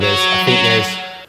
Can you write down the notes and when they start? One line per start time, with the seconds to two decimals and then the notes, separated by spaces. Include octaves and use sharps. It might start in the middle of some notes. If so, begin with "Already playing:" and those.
Already playing: F#3
0.47 F#3